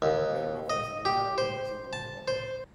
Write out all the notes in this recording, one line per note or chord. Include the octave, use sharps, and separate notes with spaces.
D#2
D#5
G4
C5
A5
C5